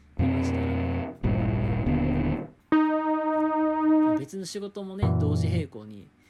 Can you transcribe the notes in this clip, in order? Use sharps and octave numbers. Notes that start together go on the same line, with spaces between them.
F2 B2 B3 C4
D#1 G#1 G2 A#2
D#1 D#2 D3 B3
D#4
F#2 A#2 E3